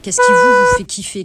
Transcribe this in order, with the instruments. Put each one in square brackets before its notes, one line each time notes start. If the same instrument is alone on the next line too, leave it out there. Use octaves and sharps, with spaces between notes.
[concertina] B4